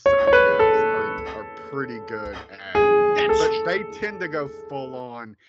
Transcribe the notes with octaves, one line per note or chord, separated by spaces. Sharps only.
C#5
C#5
B4
A4
G#4
A4